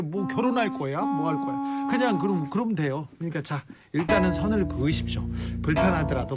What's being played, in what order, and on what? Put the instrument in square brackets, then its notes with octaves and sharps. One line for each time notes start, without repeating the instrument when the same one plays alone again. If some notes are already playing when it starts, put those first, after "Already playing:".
[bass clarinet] C4
C#4
[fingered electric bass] B1 E2 D4 [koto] E3 E4 G#5
[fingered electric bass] A#1 F2 A#2
[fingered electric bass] B1 F2 C#4 [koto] E3 A3 A#3